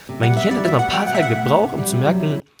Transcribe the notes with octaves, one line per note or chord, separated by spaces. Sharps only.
C3
G3 F#5
B3 E5
G3 D5
F#4 E5
B3 F#5
G3 G5
B2 F#5
E5
B2 F#5
A3
C3
C3
G3
C3
F#3
E4